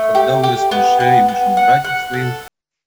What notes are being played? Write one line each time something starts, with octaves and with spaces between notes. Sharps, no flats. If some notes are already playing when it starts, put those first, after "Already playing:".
Already playing: A3
G4
G4
B3
B3
B3
F#5
F#5
A4